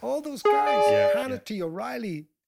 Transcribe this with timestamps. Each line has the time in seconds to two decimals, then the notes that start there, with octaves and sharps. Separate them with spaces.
0.45 G#4 G#5
0.66 D5